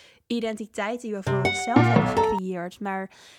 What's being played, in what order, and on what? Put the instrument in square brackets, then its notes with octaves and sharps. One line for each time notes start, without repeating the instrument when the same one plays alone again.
[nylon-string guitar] C3
F#5
[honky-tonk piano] A#2
B1
[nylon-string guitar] A4 [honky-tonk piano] A#5